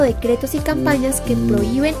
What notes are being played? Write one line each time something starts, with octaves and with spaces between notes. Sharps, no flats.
C3
A#2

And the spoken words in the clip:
decretos y campañas que prohíben